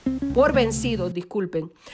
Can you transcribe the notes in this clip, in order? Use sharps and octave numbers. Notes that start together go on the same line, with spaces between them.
C#2 C4
C#4
C#2
C4
G#3
C#2 A3
C3